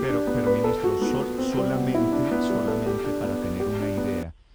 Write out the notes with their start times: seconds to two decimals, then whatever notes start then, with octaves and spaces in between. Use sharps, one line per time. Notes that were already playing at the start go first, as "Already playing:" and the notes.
Already playing: G4
0.09 D4
0.27 B3
0.46 B4
0.64 A4
0.84 F#4
1.01 B3
1.20 B3
1.38 C4
1.57 G3
1.75 B2
1.95 E4
2.12 D4
2.31 B3
2.50 G3
2.68 A4
2.86 G4
3.04 D4
3.24 B3
3.42 D5
3.60 G4
3.79 D4
3.97 B3